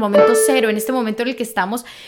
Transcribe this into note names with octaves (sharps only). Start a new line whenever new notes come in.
A4 D5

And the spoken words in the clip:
momento cero, en este momento en el que estamos,